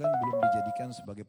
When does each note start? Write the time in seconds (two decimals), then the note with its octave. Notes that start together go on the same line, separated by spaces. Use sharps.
0.04 E5
0.14 F#5
0.24 B5
0.33 C#5
0.43 F5